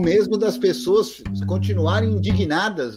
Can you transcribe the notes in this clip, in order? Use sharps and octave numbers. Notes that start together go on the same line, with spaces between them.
B3
G2
F#2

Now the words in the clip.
mesmo das pessoas continuarem indignadas,